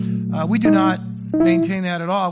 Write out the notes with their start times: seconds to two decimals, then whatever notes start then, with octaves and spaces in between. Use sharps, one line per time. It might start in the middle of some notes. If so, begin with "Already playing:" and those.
Already playing: A#2 F#3 A3
0.65 D#4
1.34 D#4
1.40 E4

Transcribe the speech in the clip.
Uh, we do not maintain that at all.